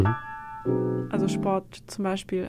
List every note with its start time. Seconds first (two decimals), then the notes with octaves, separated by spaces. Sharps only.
0.05 A5 D6 E6 F#6 G#6
0.65 B2 F#3 B3 C4 D#4 G#4
1.13 D#3 F3 G3 A3 C#4 F4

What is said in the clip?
Mhm. Also Sport zum Beispiel.